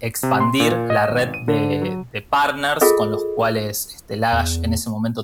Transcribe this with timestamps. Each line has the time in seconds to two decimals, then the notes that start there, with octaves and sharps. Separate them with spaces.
0.23 C3
0.40 C6
0.60 A#2
0.71 A#2
0.90 D#5
1.09 G#1
1.34 D#7
1.48 D3
1.82 F#3
2.81 F4 G#4 A4 D#5
4.33 E2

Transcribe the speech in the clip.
expandir la red de, partners con los cuales este, Lagash en ese momento